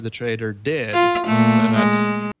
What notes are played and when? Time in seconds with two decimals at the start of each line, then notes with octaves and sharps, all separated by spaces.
0.93 F4
1.26 A#2 A3
1.76 G#3